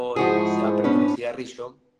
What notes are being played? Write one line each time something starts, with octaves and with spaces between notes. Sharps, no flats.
G#2 F3 E4 F#4 G#4 C5
B3 C#4 D4 B4